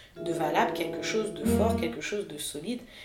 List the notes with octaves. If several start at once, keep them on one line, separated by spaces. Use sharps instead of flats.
A1 D#3 E3 F4 G#4 E5
F2 G3 A3 A#3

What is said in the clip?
de valable, quelque chose de fort, quelque chose de solide